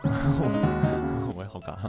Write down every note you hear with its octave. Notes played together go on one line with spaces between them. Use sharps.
D#2 C#4
C#3
G#3
D#4
D#2 F#4
D#2 D#4
F#4
C#3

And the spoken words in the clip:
我 我也好尬。